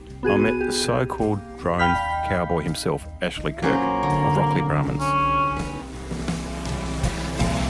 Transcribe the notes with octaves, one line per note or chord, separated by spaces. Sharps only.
B3 F#4 G#4 D#7
G4
F5 G5 B5 F6 G6 B6
F#3 A#3 C#4 C5
D3
C#4
B4